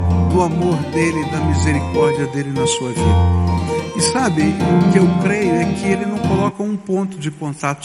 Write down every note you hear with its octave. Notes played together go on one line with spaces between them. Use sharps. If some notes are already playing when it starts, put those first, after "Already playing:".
Already playing: F2 D3 F3
A#3
G3
A#3
C4
D4
G4
A#4
C5
A#4
G4
F2 F3 G4
G4
C5
A#4
G4
A#4
F2 F3 A#4
A#4
G4
A#4
C5
A#4
G4
G3
F2 D3 F3 A#3
G3
G3
A#3
A#3
G3
A#3
A#3
C3 F3 C4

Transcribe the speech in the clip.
do amor dele, da misericórdia dele na sua vida. E sabe, o que eu creio é que ele não coloca um ponto de contato